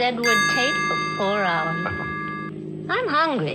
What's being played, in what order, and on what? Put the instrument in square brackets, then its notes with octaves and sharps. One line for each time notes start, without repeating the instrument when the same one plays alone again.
[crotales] D6 G#6 C7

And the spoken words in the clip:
Edward Tate for four hours. I'm hungry.